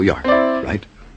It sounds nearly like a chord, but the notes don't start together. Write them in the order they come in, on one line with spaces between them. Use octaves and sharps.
C4 D5 E4